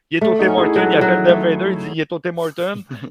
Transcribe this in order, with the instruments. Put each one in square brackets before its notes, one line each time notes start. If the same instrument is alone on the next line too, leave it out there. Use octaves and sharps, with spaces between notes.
[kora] A3
[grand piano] D#4 F#4
[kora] C#4
[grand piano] E4 G#4
[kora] F#3 [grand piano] F#4 A4
[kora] F#3
A3